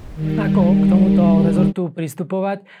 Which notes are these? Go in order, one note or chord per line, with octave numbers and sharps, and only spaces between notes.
D#3 G3